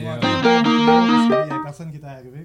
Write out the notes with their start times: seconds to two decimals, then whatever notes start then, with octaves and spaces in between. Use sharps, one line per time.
0.23 C4 D#4
0.44 A#3 A#4 G5
0.65 A#3 D#4
0.87 A#4 G5
1.08 D#4
1.30 G4 D#5
1.50 D#4